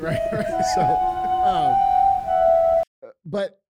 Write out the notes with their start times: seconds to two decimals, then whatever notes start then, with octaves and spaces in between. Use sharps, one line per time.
0.06 D#5 E5
0.50 E4 F#5
0.66 G#5
1.00 F4
1.66 G5
2.25 E5 F#5